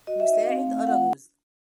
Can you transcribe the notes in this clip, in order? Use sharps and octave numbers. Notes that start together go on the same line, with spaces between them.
F#4 D#5
E5
D#4
D#5
C4 F5
A3
F5
F4 F#5